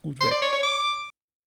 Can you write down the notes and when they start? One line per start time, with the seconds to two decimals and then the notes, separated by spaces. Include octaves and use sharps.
0.20 C6
0.31 D5
0.42 C#5
0.52 C#5
0.63 D6